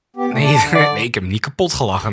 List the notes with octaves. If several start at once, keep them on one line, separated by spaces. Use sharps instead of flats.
B3 G4
A#2 A3
D4 D5
D3
D5